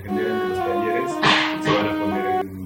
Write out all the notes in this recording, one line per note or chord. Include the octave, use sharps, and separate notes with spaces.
F#4
F4
D#4
D#4
F#4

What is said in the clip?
generen en los talleres se van a poner en